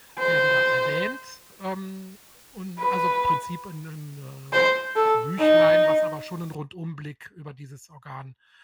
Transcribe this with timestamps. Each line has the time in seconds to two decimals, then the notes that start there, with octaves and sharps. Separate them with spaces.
0.19 C5
2.79 B4
4.53 C5
4.96 A4
5.39 D#4